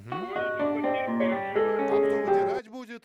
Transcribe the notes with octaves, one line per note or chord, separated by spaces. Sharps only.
F#4
F#4 D#5
D4 D5
C4 D5
A#2
C#5
G3
G#3 A4
C#4
G#4
G#3
F#3 G4